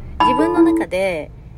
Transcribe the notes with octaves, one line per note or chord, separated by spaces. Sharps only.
D#4 B5
A4 C#5
E4